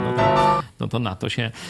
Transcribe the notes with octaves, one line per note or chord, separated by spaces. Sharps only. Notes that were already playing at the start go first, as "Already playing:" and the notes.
Already playing: B2
G1 E5 A5
A5 D6